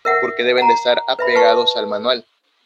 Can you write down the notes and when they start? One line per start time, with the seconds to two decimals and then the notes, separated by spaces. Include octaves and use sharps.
0.05 A#4 E5 F#5
0.58 F#5 A#5
1.19 B4 E5 B5
1.35 B4 A5 C#6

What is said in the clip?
porque deben de estar apegados al manual.